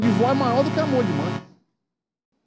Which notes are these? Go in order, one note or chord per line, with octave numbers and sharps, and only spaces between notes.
A2 C#3 F#3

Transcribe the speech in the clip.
de vó é maior do que amor de mãe.